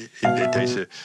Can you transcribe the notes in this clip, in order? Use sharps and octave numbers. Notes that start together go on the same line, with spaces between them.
B2 F5
E5
B2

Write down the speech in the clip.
in de, deze